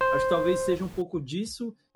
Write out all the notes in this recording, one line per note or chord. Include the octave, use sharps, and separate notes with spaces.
C5